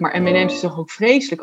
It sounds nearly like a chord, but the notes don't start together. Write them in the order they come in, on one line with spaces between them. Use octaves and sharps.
D4 B3 C#5 F4 D5